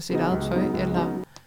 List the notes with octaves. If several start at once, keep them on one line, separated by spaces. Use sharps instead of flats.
C#3 F#3 B3 D#4
C#2
C#3 F#3 B3 D#4
C#2
C#3 F#3 B3 D#4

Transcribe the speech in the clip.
sit eget tøj, eller